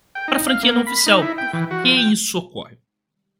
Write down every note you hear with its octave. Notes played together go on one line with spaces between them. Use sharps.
G5
D#4
F5
A#3
B5
D#4
E4
G5
E3
F#4
F3
G5